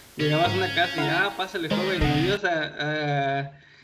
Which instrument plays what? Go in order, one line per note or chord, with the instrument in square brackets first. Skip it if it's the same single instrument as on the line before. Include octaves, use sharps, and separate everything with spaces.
[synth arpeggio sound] C3 [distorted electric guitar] C#4
[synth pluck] G#2 F#4 A#4 [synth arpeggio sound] F5
[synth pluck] E4 [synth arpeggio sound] F5 F#5 A#5
[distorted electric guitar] D#3 [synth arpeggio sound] G#3 [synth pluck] A#4 C5
[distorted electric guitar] F2 D#3 [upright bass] C3 [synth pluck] A4 [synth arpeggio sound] D#5 F#5